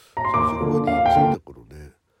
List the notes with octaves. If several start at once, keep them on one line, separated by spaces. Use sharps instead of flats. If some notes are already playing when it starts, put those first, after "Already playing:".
A#5
C6
D#2 D6
D3 F3 A#3
D#2 F5
G5
D3 F3 A#3